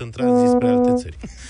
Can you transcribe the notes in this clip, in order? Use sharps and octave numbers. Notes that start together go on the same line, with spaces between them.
B3
B3